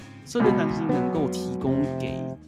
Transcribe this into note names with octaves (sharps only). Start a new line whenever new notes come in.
C#2 B2
F#3 B3
F1 C3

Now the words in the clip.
射日担心能够提供给